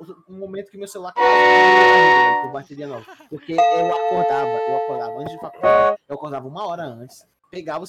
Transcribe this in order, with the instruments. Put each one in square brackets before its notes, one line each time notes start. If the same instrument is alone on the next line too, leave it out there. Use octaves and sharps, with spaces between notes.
[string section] D4 F#4 B4 [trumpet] A#5
[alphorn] A4 [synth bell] F5
[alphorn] G#3 [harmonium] C#5 F#5 [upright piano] D#5